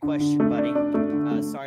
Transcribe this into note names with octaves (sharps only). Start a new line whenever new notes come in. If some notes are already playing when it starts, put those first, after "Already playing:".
D3
D3
A3
D4
D4
A3
D3
A3